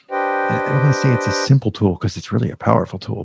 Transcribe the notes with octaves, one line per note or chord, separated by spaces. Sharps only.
D4 G4 B4 C5 D#5 G5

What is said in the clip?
I don't want to say it's a simple tool because it's really a powerful tool,